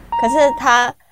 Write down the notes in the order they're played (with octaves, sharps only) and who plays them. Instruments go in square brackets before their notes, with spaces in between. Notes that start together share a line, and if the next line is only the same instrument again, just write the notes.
[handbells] A#5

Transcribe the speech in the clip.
可是他。